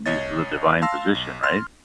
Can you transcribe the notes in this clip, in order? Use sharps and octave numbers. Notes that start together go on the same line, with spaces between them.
C2 C#5 D#5 A6
F5 A5 C6 E6 A#6
B1
C6 F6 A6